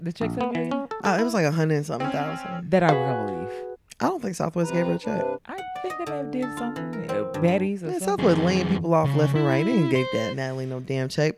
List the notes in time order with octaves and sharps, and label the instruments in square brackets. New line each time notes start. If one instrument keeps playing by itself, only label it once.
[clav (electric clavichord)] A#1
B3
E3
C#4
A4
A4
E4
[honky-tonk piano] C4 C#4
[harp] F#4 G#4 B4 [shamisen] F5
[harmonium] C3 B4 A#5
D4 B4
[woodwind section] G2 C3
[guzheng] F#5
D5
D#5
D3
A4
F4
E3
A#4
C4
G2
B5
[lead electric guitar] F2 G#4
C#3
E4
C5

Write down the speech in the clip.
The check said a million. Uh, it was like a hundred and something thousand. That I was gonna believe. I don't think Southwest gave her a check. I think they may have did some uh, baddies or Yeah, something. Southwest laying people off left and right. They didn't give that Natalie no damn check.